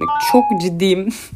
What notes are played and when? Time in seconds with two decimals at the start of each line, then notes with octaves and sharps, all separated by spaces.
0.01 D6
0.08 A5
0.15 F#6
0.22 A#5
0.29 G#5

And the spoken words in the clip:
Çok ciddiyim.